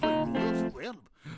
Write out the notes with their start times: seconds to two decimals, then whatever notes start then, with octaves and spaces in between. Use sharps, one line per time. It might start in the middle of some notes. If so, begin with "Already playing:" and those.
0.03 A#2 D#4
0.35 F3 A3 C4